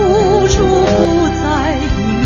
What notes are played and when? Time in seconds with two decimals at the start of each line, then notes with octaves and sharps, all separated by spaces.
0.02 G#3
0.11 F2 F3
0.25 B2
0.39 C3
0.52 E2 E3
0.66 F2 F3
0.79 G#2 G#3